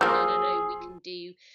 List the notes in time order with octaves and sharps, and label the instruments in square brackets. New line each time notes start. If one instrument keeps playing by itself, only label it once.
[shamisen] F3 A#3 [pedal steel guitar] F4 E6 G6 [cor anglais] G#4